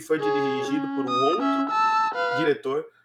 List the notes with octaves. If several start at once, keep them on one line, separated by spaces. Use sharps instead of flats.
G#4 C#5
C#4
D#6
C#4 E5
A5 E6
B4 F5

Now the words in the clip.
foi dirigido por um outro diretor